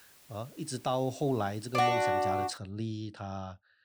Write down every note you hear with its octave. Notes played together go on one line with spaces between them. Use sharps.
D4 F#4